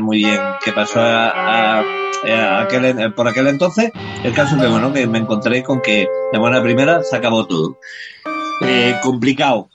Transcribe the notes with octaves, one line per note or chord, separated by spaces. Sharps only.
C#4
G#4
G#2
F#3
G4
G3
D#5 B6 D7
F2 G#2 G4
G#5 F6 A6
E3 C4 D#5
C3
C4 A4 C5
D#4 D6
G3 F#5